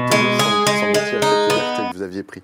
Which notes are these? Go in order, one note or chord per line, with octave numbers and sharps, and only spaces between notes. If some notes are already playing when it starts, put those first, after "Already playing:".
Already playing: B2
G#3
G#4
G#3
G#3
D#4
B3